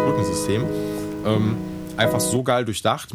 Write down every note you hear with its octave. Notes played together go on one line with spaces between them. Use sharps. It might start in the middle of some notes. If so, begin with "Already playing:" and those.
Already playing: G#2 D#3 G#3 B4 D#5
G#2 D#3 G#3
F#2 D#3 F#3
F#2 D#3 F#3 B4 D#5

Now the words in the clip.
Brückensystem. Ähm, einfach so geil durchdacht.